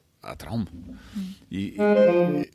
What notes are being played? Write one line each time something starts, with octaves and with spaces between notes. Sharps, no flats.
G#3
C5
F3
D3